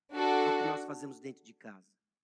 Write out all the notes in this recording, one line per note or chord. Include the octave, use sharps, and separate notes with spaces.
D4 F#4 A4